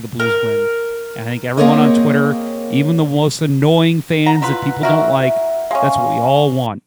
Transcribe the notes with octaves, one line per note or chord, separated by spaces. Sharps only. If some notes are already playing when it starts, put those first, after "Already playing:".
A#4
A#3 C4 G#4 A#4 C#5 D#5
F#5 A#5
E4 F4 B4
E4 F#4 A#4 E5
G#3 C#4 F5 G#5